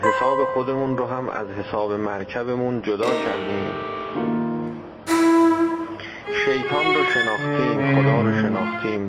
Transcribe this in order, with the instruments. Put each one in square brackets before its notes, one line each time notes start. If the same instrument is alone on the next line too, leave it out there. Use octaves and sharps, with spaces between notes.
[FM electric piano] C5 B5
[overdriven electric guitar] A3 G4 [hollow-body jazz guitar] D#4 A#4 C5
[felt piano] D#3 A#3 F4
[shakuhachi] E4
[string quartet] G#4
F#4
A6
D3
C#3
A2
F4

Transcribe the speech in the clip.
حساب خودمون رو هم از حساب مرکبمون جدا کردیم. شیطان رو شناختیم خدا رو شناختیم